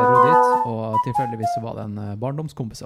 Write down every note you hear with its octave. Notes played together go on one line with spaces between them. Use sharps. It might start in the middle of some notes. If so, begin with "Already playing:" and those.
Already playing: B3
C6
B5
A5
A5
B5
G#5
F5